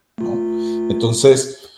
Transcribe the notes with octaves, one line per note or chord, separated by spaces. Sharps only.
A3 F4